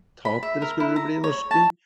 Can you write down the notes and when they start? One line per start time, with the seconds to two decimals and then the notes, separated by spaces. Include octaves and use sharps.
0.25 B5
0.43 E5
0.62 A#4
0.80 E4
0.96 A#5
1.24 C#5
1.51 A5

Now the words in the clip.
tatere skulle jo bli norske.